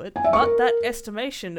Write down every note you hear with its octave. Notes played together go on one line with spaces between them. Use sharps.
G#5
E5
C#6
A#4